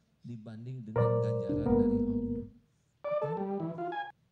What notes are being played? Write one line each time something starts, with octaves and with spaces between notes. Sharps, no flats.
A#2 F#3 A#4 C5 D5
F1 C3 D4
G1 G#2 A#3 B3 A#4
D5
A4
G3
E3
F4
G#5